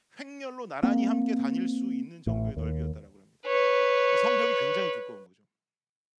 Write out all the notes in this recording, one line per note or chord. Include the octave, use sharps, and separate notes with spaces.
A#3 C4
A1 A2
D#2
B4 C#5